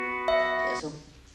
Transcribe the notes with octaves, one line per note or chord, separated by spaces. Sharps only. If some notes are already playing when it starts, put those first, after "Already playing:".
Already playing: B3 F#4 B4
E5